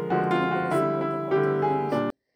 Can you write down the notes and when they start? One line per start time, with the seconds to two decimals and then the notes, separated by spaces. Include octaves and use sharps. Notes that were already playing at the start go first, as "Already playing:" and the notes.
Already playing: D3 F3 G#3 A#4
0.10 D3 F3 G#3 F#4
0.31 F4
0.51 F#4
0.71 D3 G3 E4
1.01 E4
1.31 D3 G3 G4
1.62 G#4
1.92 A#2 G3 D4